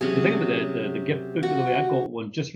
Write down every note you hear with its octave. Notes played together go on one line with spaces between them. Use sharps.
C3 F#3 C#4 G#4
F#4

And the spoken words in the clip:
The thing about the, the, the gift book, by the way, I got one just